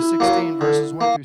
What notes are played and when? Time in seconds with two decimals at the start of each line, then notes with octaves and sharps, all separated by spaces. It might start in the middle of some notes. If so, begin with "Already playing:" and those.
Already playing: E4
0.20 F#3 A#3
0.61 D3
1.01 A#3